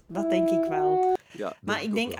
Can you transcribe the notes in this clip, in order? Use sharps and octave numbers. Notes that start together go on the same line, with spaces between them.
E4
F#4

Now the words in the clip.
Dat denk ik wel. Ja, Maar ik denk, wel.